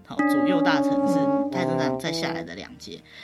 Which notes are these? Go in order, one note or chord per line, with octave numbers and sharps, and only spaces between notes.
C#4 D4
C3
E3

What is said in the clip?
好，左右大臣是太政大臣再下来的两节。